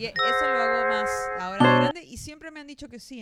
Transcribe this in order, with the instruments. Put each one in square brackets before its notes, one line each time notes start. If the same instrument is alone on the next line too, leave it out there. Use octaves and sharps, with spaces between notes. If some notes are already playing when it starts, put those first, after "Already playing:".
[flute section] G#4 C5 F#5 [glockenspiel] E6 A#6
[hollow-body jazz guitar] B2 C5 [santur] D4 C#5 [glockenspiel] G7